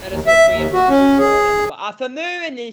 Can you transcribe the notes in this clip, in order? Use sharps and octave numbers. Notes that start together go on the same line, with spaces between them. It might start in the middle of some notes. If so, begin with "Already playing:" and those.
D#2
E5
D#2
F#4
C#4
G#4